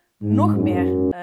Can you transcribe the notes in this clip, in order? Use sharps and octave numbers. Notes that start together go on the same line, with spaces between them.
G#2
F#2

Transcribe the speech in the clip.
nog meer